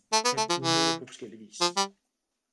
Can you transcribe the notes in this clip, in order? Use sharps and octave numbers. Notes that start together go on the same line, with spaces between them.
A3
B3
A3
F3
E3
F3
G3